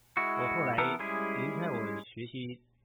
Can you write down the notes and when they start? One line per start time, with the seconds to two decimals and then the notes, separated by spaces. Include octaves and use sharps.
0.17 G#3 E4 F#4
0.78 E3 B3 A4 A#4
0.99 G3 G#3 C#4 E4 G#4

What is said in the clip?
我后来离开我学习